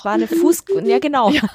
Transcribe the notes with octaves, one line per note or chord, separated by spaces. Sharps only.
E4
E4
F4
G4
G4